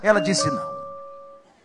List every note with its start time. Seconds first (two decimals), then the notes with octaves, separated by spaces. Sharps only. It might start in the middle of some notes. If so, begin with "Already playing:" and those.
0.15 D4 D#5 F7
0.38 C#5 D6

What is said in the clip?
Ela disse: não.